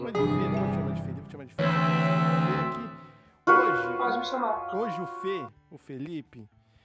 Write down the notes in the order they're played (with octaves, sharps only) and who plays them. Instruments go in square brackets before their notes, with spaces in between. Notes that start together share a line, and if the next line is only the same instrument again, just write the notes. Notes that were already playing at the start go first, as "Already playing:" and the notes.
[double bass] G1 C3 [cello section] E3 G3 [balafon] F3 D4 [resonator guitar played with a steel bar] G#4
[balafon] E5 G#5
[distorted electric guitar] D2 [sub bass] E3 [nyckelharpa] C4 E5 [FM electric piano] B4 C#5
[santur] F4 F#4 B4 C#5